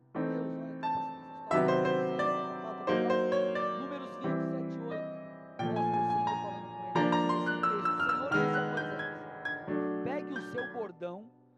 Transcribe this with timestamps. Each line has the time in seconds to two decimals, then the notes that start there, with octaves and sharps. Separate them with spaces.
0.15 E3 A3 C4 D#4
0.83 A5
1.50 C3 D#3 F#3 B3 E5
1.68 C5
1.85 C5
2.19 D5
2.87 F#3 A#3 D#4 C5
3.10 C5
3.32 C#5
3.55 D5
4.23 E3 G3 C4 E4
4.91 D#5
5.59 A#2 G5
5.62 F3 A3
5.76 G#5
5.94 G#5
6.10 G#5
6.27 A#5
6.95 F3 A#3 D4 A#5
7.12 A#5
7.29 C6
7.46 F#6
7.63 E6
7.85 E6
8.00 F6
8.09 E6
8.31 D#3 G#3 B3 F6
8.54 F#6
8.77 G6
8.99 G#6
9.45 G#6
9.67 F#3 A3 D4
10.36 G6
10.58 G#6